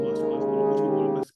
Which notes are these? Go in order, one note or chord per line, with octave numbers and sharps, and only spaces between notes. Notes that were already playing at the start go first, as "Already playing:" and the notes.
Already playing: D#2 C#3 G#3 A#4
G#4
G4